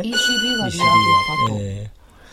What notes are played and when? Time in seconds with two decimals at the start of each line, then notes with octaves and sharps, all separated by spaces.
0.12 F#6
0.80 C6